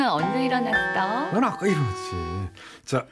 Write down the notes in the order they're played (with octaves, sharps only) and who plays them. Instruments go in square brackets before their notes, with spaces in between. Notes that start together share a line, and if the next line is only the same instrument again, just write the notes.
[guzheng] E3 [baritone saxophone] C4 [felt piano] G5 A#5 F6
[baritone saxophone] F#3 [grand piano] G6 A6
[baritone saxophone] F#4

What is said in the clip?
언제 일어났어? 난 아까 일어났지. 자,